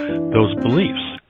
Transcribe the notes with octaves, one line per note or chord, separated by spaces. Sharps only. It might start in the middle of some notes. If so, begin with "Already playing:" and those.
Already playing: D4
E3
D4
C4
C4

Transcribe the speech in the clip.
those beliefs.